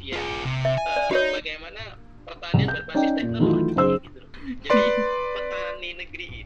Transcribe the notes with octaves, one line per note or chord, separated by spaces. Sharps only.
F4 G#4
C3
E5
G#5
D5
D#4 F#4 C#5 D#5
C2 C#3
G6
C#4 D#4 D5 G5
A#2
D#3 E3 F#3 A3 E4 F4
F#2 C#3 D#4 G#4 C5 E6
B4 D5 C6